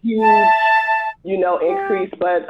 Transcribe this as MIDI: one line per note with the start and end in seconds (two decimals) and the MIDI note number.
0.19 1.09 76
0.19 1.09 81
1.66 2.00 67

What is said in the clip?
huge, you know, increase, but